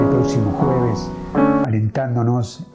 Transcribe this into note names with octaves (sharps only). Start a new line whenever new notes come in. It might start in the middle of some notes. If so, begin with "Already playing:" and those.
Already playing: E2 C#3 G#3 C#4
F#2 E3 B3 F#4
D3 A3 C#4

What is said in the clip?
el próximo jueves alentándonos